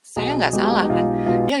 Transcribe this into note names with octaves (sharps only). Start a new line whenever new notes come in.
B1 G#4
B2 G#3 G4
G#4
G4
D#4
B1 F4
B2 G#3 F4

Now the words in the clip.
Saya nggak salah kan. Dia